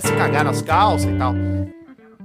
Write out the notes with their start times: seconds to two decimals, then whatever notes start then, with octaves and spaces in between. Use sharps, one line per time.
0.04 A2 D3 G3 A4 A#4
0.71 F#2 D4